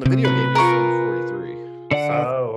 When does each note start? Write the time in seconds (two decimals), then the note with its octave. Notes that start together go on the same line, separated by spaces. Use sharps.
0.05 C3
0.25 C#3 F#3 B4
0.55 F4 G#4 A#4 C#6
1.91 D3 D5 F#5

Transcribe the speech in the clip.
the video game, he's still in the 43. So oh,